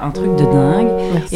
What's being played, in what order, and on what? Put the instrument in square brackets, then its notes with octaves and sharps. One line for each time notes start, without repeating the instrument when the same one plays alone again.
[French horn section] F#3 A#4